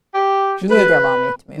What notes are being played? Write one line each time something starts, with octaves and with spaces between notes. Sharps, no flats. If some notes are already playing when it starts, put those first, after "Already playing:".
G4
B4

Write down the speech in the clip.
Şimdi, niye devam etmiyor?